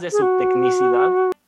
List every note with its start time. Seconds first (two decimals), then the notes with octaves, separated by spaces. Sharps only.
0.12 G#4
0.22 F#4